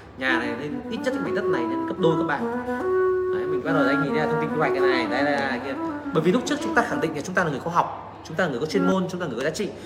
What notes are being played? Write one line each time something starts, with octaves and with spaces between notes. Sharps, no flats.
E4
D4
B3
B3
D4
C#4
F#4
F#4
E4
F#4
E4
A#3
B3
B3
F#4
C#4
A#3
B3
F#4
F#4
E4
D4
C#4
A#3
B3
C#4
E4
D4
C#4
A#3
B3
D4
E4
D4
D4
C#4